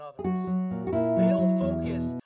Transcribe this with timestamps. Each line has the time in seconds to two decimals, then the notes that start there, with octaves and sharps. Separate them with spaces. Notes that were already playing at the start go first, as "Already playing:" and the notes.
0.19 G#4
0.24 F#3 F#4
0.47 F#3
0.71 A#2
0.87 F#4
0.93 A#2 E4
1.16 F#3
1.38 F#3
1.61 E2
1.84 B2